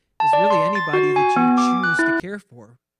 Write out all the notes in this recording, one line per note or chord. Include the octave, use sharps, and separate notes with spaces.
A5
D5
C6
A6
F#4
G#5
B3
D6
F#6
E4